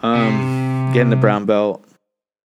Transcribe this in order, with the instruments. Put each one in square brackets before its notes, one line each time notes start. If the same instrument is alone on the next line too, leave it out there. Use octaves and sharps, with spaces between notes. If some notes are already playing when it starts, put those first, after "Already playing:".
[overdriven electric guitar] C3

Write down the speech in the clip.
Um, getting the brown belt.